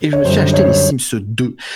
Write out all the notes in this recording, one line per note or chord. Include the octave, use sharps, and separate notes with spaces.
C#5
F#2 D3 G3 C5
C#5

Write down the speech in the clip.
Et je me suis acheté les Sims 2.